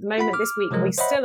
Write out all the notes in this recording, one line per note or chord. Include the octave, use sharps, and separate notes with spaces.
F4 F#5 B5 B6
D6 F6
C3 F3 F#3 G#3 A#4
C5 C#5 D#5 E5 F#5 B5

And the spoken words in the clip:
the moment, this week, we still,